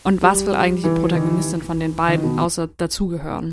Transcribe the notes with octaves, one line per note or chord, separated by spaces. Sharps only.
G3
E3
D#3
D#3
B2